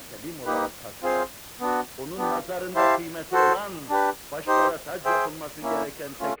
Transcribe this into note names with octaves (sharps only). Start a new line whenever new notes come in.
A#3 D#4 G4 B4
C4 F4 G#4 C5 F5
B3 D4 F#4
B3 D4 G4
E4 G4 C5 F5 A5
F#4 A4 C5
D4 G4 B4
D#4 G4 C5
G#4 C5 E5 G5
A#3 C#4 E4
A3 C#4 F4